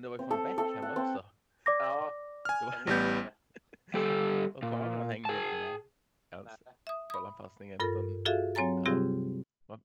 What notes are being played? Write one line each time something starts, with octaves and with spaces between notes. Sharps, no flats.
C4
A4
A4
F#5
C4
D5 D6 A#6
G#5 F6
A1 G3 B3 G6 A#6
G3 G4 A4
A#2
G#4 A5
E5 D#6
B5 D#6
G2 F4 A4 A#4
F4 F#4 G#4 A4 E5 F5
F#3 C4 C#5 G#5 A#5 A6
C3 G3 C4 F4 G4 G#4